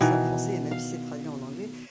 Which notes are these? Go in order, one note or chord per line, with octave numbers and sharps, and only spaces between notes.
B2 D#3 E3
F5